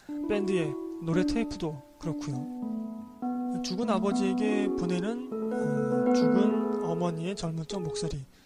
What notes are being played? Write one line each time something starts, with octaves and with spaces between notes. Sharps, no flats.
D4
E4
F#4
E4
D4
D4
B3
A3
B3
A3
B3
C#4
E4
F#4
G#4
A3 A4
A3 A4
B3 B4
A3 A4
A3 A4
B3 B4
B3 B4
A3 A4
A3 A4
G#4
G#4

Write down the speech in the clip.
밴드의 노래 테이프도 그렇고요. 죽은 아버지에게 보내는 어, 죽은 어머니의 적 목소리